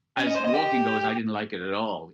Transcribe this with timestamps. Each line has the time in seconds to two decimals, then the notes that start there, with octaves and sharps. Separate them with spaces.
0.18 C#4
0.27 D#5
0.36 C5
0.45 D#5
0.54 G4